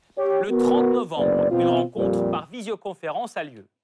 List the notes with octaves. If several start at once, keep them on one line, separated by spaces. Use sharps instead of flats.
G4 C#5
B3 F#4 A#4
F#1 D2 B3 C4 D5
B2 C4 F4
F2 A#2 G3